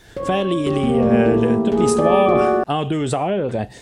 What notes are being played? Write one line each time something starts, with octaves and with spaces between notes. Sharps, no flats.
C#5
G4
A#3
A3
E4
G#4
D5
F#4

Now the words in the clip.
faire euh, toute l'histoire en deux heures.